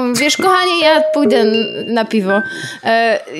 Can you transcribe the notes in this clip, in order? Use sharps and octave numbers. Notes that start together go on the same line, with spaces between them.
C7
D6
D#5
G#4
F7
G6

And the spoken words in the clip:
Mówią, Wiesz, kochanie, ja pójdę na piwo. E,